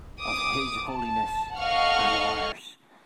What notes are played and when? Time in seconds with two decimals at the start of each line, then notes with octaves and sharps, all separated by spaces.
0.21 D6 D#6
0.88 A5
1.59 A4 D#5 F5 F#5 C#6 F6